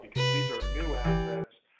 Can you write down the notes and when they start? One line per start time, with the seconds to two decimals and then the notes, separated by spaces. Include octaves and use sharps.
0.16 C3 B4
0.62 G1 D5
1.04 E3 G4